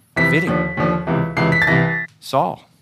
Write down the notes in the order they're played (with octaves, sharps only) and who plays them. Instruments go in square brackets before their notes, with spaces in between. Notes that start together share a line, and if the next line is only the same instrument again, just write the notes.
[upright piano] F2 C3 E3 B6
D#2 D3 F3
D#2 D3 F3
C#2 C3 E3
C#2 C3 E3 C7
B6
A6
C2 C3 E3 A#6